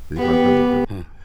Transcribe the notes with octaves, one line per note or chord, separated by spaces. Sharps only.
B3 G4